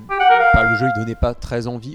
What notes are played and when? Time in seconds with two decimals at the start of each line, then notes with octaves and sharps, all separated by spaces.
0.10 G4
0.20 F#5
0.30 A#4
0.39 F5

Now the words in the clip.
Pas, le jeu, il donnait pas très envie.